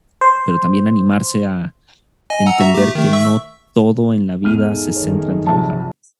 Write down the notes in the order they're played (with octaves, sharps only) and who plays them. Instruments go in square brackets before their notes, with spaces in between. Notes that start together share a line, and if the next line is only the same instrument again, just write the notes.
[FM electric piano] C5
[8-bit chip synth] D#5 G#5
F#5 A#5 E6
F#4 E5 A#5
A3 G4
D#3 A3
E5 C#6 E6
[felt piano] E2 F6 D#7 [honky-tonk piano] G#2 [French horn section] A3 D#4 G#4
[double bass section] G1 F#2 D#3 [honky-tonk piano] C#5
[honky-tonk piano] A#1 [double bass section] C3 F#3 [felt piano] A5